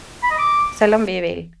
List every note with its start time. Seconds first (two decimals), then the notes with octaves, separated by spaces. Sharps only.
0.23 B5
0.31 D#5
0.38 D6